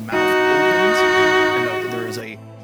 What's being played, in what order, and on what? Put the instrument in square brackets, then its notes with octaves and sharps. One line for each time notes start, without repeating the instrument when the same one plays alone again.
[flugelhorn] D#4 [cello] F#4